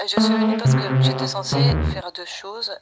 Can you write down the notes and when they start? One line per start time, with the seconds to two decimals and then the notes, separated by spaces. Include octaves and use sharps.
0.17 A3
0.65 C3
1.52 C#3
1.71 D#2